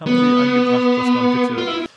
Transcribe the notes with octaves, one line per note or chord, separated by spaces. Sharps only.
B3
F4
E4